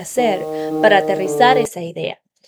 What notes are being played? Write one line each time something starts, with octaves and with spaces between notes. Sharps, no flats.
D#3
D#3
D3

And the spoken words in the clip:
hacer para aterrizar esa idea.